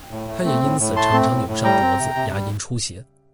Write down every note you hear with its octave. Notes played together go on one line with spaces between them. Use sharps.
A2
A3
C4
A2
A2
A3 A5 C6
C4
A2
A2
G3 G5 A#5
C4
C3
C3
G3